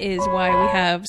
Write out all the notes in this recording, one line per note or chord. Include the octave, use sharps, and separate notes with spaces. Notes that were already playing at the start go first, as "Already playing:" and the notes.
C#5 B5
B5
A5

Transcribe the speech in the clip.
is why we have